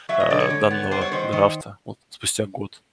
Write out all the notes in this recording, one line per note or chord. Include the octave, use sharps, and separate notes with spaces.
F#3 E5
D#5
D3 D5
C#5
D3
B3
G3 C5
C#5
D#3 C5
D#3